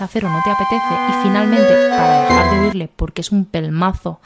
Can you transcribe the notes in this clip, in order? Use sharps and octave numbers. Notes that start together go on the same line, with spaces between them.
G5 C6
B3
C#5
A3 C4 F#5
E2 E4 C6 C7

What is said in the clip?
hacer o no te apetece y finalmente, para dejar de oírle porque es un pelmazo,